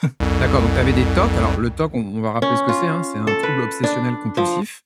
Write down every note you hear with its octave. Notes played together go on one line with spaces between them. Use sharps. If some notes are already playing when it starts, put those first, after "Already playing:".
C2 F2
C#4
F4
A4
B4
D4
F3